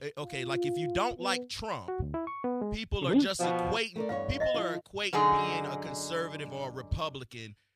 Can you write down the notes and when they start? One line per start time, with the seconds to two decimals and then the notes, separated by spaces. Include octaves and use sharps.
0.23 F4
1.18 B3
1.88 F#4
2.02 D2
2.14 E4
2.27 C#6
2.44 B3
2.61 G#3
3.40 B2 F3
3.96 A3 A#4 D5
4.09 E2 G2 C#5 F5
4.40 D#5 E5
4.54 F3 E4 F5
5.13 F#2 D3 D#4 G#4